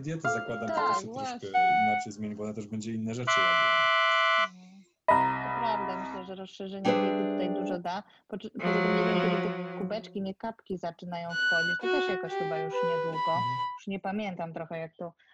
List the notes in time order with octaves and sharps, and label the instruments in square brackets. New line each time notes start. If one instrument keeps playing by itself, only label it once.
[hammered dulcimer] F5
C6
[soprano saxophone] F#5
[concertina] E5 C6 D6 F#6
[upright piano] C2 D#5 [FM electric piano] A#5 B5
[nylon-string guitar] G3 D4 G#4 B4 C5 E5
[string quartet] F3 F#3
[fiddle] F#6
F#4
G4
B4
B5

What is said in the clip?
diety zakładam, tak, że to się właśnie. troszkę inaczej zmieni, bo ona też będzie inne rzeczy jadła. No. Mhm. To prawda, myślę, że rozszerzenie diety tutaj dużo da. Po, poza tym nie wiem, kiedy te kubeczki, nie kapki zaczynają wchodzić. To też jakoś chyba już niedługo. Mhm. Już nie pamiętam trochę, jak to